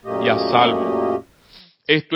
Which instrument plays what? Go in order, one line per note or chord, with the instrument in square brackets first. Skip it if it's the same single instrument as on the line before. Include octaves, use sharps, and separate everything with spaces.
[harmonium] F#2 A#2 A3 A#3 G4 D#5